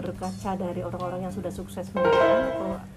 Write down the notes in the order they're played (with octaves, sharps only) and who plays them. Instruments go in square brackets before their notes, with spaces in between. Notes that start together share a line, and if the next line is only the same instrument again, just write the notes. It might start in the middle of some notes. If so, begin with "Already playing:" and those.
[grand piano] C5
A#4
C5
E4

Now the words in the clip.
berkaca dari orang-orang yang sudah sukses mendidik anak kalau